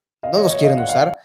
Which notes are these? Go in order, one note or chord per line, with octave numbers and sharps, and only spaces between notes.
D#5 F5
C#5 D#5
C#5 D#5
D#5 F5
F#5
F5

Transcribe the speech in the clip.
no los quieren usar.